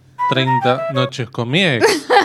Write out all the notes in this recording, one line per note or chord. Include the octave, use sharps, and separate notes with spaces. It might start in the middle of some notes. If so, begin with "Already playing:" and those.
B5
E4
A#5
G5
E5
C#5